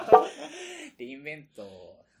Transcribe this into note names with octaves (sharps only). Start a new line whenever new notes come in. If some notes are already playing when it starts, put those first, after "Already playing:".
A4 B4 F#5 G5 A#5 D6